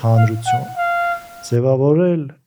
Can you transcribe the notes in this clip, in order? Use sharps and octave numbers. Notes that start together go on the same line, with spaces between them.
F5
F#5
F5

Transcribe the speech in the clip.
հանրություն ձևավորել